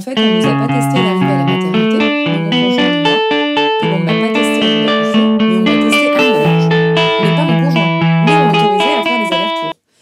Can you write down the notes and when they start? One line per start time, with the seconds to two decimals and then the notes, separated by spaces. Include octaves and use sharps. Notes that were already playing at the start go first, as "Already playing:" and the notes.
0.17 A3
0.44 C#3
0.69 C#3
0.96 F#3
1.21 C#3
1.48 F#3
1.74 A3
2.00 D4
2.26 E3
2.52 B3
2.78 D4
3.05 A4
3.31 D4
3.57 A4
3.83 E3
4.09 A3
4.35 D4
4.62 A3
4.88 D5
5.14 A3
5.40 A3
5.66 D4
5.92 D5
6.19 A4
6.45 E3
6.71 A4
6.97 E4
7.23 E3
7.49 E3
7.76 E4
8.01 E3
8.27 G#4
8.54 G#4
8.80 E4
9.06 E4
9.32 E4